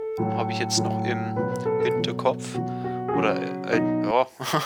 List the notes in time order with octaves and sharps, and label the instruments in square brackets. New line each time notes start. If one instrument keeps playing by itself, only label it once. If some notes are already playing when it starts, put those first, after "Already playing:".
Already playing: [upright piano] A4
A2 F#3
A2 F#3
B2 F#3 B4
B4
A4
A4
B2 F#3
B2 F#3 F#4
F#4
G#4
C#3 F#3 F#4
B2 F#3 D#4